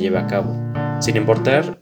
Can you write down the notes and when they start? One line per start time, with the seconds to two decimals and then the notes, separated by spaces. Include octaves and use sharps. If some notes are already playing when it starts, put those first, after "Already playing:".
Already playing: G#3
0.14 A#2 D3
0.44 A#2
0.75 A#2 D3
1.06 A#2
1.35 F3 F#3